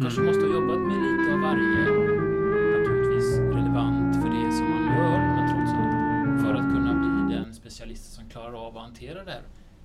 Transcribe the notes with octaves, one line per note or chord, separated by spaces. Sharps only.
G#2 G4
E3
F#4
C4
G3 F4
E4
G3
E4
G3 F4
A3 E4
G#1
G#4
A3
G#4
E3 G4
G#3
G#4
E3
B1 G4
A#2
B1
F3 C#4
F3
F3
A#3 D#4
A#3
E3
B2 D4
E2
E2
A#2 D4
A3
A#2
C#3 C#4
F#3
C#4
C#2
E3
G3